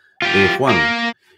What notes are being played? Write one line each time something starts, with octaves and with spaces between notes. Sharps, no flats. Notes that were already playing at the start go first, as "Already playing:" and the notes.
F4 G4
A#3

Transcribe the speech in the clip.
eh, Juan.